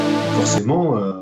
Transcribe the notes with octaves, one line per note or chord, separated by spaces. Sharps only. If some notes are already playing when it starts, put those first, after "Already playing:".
Already playing: A2 E3 D4